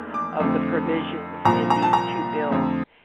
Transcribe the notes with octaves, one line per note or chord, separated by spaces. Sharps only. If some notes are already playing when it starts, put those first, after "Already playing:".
Already playing: F1 E2 A#3
D6
F2 D3 A3 C4
C2 A#2 F3 A#5
A#5
A5
A#5
F2 D3 A3 C4